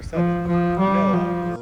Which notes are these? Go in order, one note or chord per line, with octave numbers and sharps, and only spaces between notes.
F3
F3
G3
F3